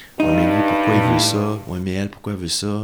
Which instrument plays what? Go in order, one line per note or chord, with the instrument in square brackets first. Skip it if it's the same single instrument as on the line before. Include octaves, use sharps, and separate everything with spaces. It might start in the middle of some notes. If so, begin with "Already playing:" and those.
[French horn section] G2 [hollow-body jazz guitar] D#4